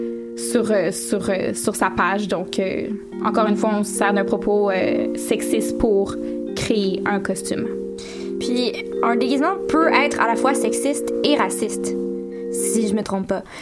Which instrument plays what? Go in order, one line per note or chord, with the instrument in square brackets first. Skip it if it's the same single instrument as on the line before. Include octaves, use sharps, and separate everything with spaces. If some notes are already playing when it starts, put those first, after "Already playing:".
Already playing: [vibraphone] A#3 F4 A#4
A#3 F4
G4
G3 A#3 F4
A#4
A#3 D4 F4 C5
G3 C4 F4 G4
A#4
G3 C4 F4 G4
A#4
A#4
G4
A#4
A#4
A#3 D4 F4 C5
A#4
G3 C4 F4
A#4
G4
A#4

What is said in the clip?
sur, euh, sur, sur sa page. Donc, encore une fois, on se sert d'un propos sexiste pour créer un costume. Puis un déguisement peut être à la fois sexiste et raciste, si je me trompe pas.